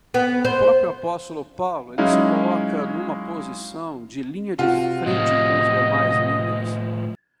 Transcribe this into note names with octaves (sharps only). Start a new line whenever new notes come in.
B3
C5
F#3 G#3 C#4 D#4 E4 F5
C3 F4 F#4
A2 F3 D#5